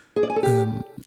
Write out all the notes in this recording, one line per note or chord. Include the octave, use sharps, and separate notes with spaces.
G#4
D5
G#5
A4
G4